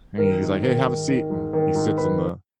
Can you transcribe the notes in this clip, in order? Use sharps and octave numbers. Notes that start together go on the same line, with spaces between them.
D#3 A#4
G#2
D#3
G#2
D#3
G#2
D#3
G#2
D#3 B4